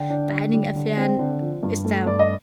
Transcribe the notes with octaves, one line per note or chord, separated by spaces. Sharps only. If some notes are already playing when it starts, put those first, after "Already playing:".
Already playing: D3 G5
D4
D3
G3
D3
C4
D3
F3
G2
A3
G2 D5
D#5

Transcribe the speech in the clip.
bei einigen Affären ist da